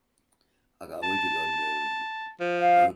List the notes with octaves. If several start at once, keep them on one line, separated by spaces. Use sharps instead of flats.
A5
F3
F5